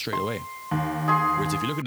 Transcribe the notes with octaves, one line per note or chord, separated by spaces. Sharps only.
C6
D#2
G#4 C6